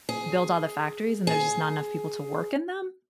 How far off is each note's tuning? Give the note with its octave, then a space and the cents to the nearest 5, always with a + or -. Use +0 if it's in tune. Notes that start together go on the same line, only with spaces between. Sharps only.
G#4 +10
G#4 +15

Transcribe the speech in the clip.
build all the factories and there's just not enough people to work in them.